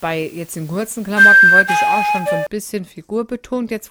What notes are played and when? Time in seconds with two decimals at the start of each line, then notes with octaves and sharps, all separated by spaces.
1.18 G6
1.68 G#5
2.26 D5